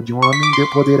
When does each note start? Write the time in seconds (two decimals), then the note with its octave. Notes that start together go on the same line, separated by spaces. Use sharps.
0.22 C#6
0.33 B6
0.43 D6
0.53 C6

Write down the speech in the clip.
de um homem, dê poder